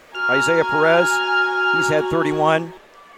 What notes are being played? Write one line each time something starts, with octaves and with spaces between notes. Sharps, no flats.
F#4 G#5 A#5 F6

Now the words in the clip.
Isaiah Perez, he's had 31.